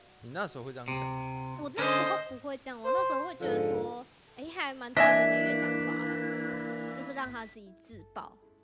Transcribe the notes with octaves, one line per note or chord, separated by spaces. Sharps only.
C3
D3 C#4 C5 D#5
C5
F2 G#2 D3 F3 A4
E3 A#3 D4 D#5 E5 G#5 B6